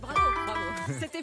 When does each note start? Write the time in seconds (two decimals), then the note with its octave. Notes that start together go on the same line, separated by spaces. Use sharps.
0.16 G4 D6
0.36 E4
0.55 E4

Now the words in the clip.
bravo, bravo. C'était